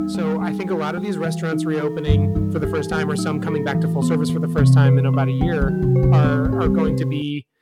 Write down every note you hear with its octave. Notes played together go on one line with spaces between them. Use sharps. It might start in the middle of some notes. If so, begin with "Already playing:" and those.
Already playing: E2 G3 B3 D#4
G3
G3
F#4
G3
E3
D#4
A4
G2 E3
G2 D#4
G2 G4
A2 F#3
D#4
A4
E3
B3
E3
C3 C4
B4
C4
D#3 F#3
D#3
F#4
C3
C5
C3
B2 C4
A2
G4
G3
B4
C3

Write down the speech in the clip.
So I think a lot of these restaurants reopening for the first time, or some coming back to full service for the first time in about a year, are are going to be